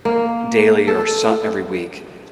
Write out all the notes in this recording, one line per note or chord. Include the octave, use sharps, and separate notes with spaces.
A#3
A4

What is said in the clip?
daily or every week,